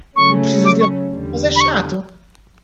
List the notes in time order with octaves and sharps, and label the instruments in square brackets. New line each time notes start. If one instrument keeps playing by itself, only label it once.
[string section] C#3 F#3 A3 C#4 [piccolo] C#6
[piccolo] D6
C#6
[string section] E2 D3 G3
[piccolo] B5
C#6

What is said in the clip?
não precisas dele. Mas é chato.